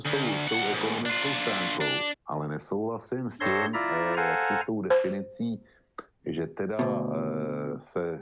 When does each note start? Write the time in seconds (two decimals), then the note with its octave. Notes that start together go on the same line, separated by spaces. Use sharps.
0.05 D2
0.47 A#2 F#5
0.73 D#2 G#2
1.06 D4 F4
1.81 D4
3.40 G2 A4 C5 C#5 C6 A#6
3.74 E4 F4 D5 E5 A#5
4.17 A4 C5 F5 F#5 G#5 A#5
4.90 C5
6.79 D2 B2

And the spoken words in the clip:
s tou, s tou ekonomickou stránkou, ale nesouhlasím s tím, eh, jak si s tou definicí, že teda eh, se